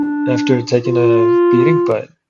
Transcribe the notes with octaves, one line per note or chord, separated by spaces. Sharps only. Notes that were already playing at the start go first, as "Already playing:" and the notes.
Already playing: D4
F4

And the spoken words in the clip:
after taking a beating, but